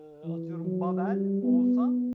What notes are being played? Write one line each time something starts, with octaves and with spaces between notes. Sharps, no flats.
E3
F#3
G3
B3